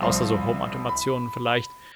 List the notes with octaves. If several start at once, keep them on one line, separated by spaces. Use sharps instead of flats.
C2 F3 C6
B5